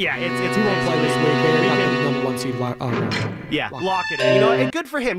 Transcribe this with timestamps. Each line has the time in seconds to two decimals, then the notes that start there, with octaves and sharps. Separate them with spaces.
0.13 C3 B3 F#4
3.71 A5
4.19 C3 G4 D5 D#5